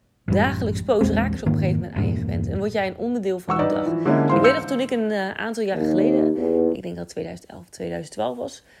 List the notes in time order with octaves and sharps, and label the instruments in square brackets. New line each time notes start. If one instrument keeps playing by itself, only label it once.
[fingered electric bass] A1 F#2 G3
A#1 E2 G#3 C4
F1 G#2 D#3 A#3
E1 G2 A#2
[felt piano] E1 F#5 C#6 E6
G2 D#4 B4 D5
E3 F3
D3 G#3 A#3 C#4 D4 E4
G#2 E3 C5 F5 C6
E6 G6 C#7
[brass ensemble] D#2
E2